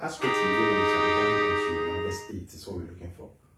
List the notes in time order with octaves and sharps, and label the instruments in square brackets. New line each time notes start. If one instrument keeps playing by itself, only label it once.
[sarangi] D#4 [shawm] G4 [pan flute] G#4 [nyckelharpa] A#5